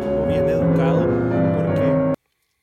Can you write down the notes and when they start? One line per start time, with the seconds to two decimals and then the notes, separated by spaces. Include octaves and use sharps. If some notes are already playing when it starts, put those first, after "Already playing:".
Already playing: C#2 B2 C#5
0.24 E2 B2 C#5
0.59 E2 C#3 E3 C5
0.72 B4
0.86 C5
0.96 C2 A#2
1.31 G2 E3 D5
1.67 C2 C3 D#3 C#5